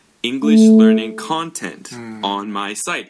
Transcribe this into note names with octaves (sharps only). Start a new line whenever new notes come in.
A3